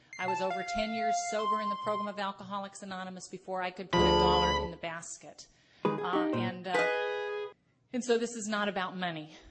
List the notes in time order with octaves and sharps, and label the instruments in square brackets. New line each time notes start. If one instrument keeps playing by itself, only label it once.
[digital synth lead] C7
A5
F5
C6
[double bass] D2 [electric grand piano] F3 [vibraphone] G#4 A5 [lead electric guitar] B5
[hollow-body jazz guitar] D#3 G#3 G#4 B4
G#4
D#4 G4
A#2 C5
[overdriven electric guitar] G#4 G#5 [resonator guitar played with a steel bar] B4 D#5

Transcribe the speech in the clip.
I was over 10 years sober in the program of Alcoholics Anonymous before I could put a dollar in the basket. Uh, and, uh, and so this is not about money,